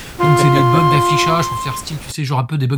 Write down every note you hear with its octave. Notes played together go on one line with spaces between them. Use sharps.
F4 C6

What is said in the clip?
Donc c'est des bugs d'affichage pour faire style tu sais genre un peu des bugs